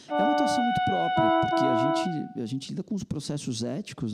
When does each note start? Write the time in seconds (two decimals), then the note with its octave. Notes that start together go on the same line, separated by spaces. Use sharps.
0.11 D4 F#5
1.17 E4
1.53 E4